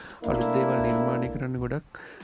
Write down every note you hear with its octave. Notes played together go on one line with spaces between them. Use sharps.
A3 A#3 D4 E4